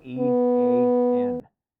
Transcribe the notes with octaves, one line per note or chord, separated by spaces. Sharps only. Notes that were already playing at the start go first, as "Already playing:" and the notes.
B3